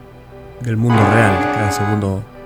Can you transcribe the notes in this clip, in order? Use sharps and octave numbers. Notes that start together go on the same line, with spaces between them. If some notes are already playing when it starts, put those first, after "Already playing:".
C2 C#4 D4 F4 G#4 F#5 B5